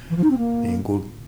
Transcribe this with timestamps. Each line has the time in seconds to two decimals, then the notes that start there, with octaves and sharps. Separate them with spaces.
0.09 E3
0.16 F3
0.23 D#4
0.30 C4
0.37 A#3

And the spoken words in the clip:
niin kuin